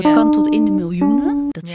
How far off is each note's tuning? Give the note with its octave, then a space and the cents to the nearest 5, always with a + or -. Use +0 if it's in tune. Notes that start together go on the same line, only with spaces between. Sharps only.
D4 +45
D4 -45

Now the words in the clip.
Ja. Het kan tot in de miljoenen. Dat ja.